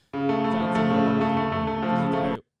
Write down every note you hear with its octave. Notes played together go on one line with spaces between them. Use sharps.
C#3
A3
A3
F3
A3
C#3
C#3
A3
A3
A3
A3
F3
C#3
A3